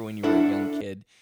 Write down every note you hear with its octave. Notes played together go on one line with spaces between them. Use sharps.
D4 E4 A4 E5 F#5